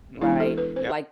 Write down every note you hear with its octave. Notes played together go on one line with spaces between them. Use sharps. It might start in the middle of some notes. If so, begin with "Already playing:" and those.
E3 G#3 B3 D4 E4
A4
B4
C4 C5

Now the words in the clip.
mm-hmm. right? Yep. Like